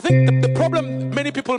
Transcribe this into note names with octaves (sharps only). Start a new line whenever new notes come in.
C3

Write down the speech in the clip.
think the, the, problem many people